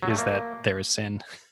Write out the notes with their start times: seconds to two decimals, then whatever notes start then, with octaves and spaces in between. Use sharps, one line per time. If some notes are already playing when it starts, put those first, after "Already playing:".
0.02 F#3
0.10 A3
0.18 A#3